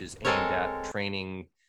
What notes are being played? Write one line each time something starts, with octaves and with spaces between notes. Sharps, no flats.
G#3 C4 A4 A#4 C#5